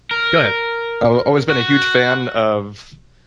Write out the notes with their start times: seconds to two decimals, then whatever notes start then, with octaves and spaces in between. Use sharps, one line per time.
0.11 A#4
1.50 F#4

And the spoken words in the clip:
Go ahead. I've always been a huge fan of